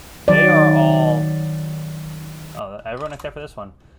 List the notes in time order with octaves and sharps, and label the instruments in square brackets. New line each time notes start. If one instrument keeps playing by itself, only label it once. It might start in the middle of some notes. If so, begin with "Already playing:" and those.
[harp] D#3 [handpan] F#3 D5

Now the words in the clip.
they are all. Oh, everyone except for this one.